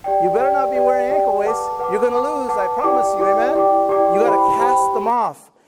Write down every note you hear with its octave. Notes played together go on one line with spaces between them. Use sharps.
G4 D5 G5
G4 D5 G5
G4 D5 G5
G4 D5 G5
B4 F#5 A5 D6
B4 F#5 A5 D6
B4 F#5 A5 D6
B4 F#5 A5 D6
E4 G4 D5 G5 D6
E4 G4 D5 G5 D6
E4 G4 D5 G5 D6
E4 G4 D5 G5 D6
G4 C5 G5 B5
G4 C5 G5 B5
G4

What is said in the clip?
You better not be wearing ankle weights. You're going to lose. I promise you. Amen. You got to cast them off.